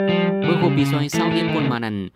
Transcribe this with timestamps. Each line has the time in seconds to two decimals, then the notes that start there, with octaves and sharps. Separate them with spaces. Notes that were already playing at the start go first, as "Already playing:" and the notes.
Already playing: G3
0.09 F3
0.44 D3
0.61 C#3
0.79 C#3
1.14 E3 A3
1.31 E3
1.48 D#3
1.59 C#3